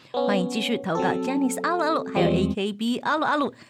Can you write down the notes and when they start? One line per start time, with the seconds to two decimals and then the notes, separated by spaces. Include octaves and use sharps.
0.14 B3 C#4
0.95 F#3 C4 A4
2.16 E2 F3 G3 G#3 C4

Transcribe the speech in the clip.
欢迎继续投稿 j a n i c e 阿鲁阿鲁，还有 AKB 阿鲁阿鲁。